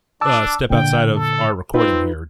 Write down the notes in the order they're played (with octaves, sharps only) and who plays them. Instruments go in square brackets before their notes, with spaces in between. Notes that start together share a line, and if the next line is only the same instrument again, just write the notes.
[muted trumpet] D4 [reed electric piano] A5 D6 E6
[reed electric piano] A#2 D3 [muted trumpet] G5
[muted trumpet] A4
[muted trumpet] C4 [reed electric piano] D#4 F4 B4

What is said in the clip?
uh, step outside of our recording here.